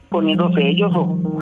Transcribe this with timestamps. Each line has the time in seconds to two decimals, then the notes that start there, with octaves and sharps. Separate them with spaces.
0.12 G3
0.34 F3
0.91 D#3
1.25 D#3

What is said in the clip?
poniéndose ellos o,